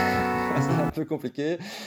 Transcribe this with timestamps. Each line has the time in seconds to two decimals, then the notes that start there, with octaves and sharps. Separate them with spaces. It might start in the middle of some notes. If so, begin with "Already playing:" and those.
Already playing: F#2 F#3 B3 F#4 A4
0.56 C#3
0.69 E3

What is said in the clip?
c'est un peu compliqué.